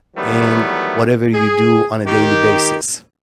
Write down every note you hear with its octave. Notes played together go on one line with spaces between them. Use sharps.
D#3 E3 F#3 G3 A3 B3
G#4
D#3 G4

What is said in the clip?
in whatever you do on a daily basis.